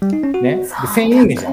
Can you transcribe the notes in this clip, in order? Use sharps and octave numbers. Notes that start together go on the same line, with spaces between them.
G3
D#4
C#4
F#4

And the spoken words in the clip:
ね。で、1000いいねじゃん。